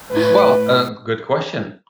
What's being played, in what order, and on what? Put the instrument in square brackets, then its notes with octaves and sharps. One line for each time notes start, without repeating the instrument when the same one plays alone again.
[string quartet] A2 [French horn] B4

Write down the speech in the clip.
Well, uh, good question.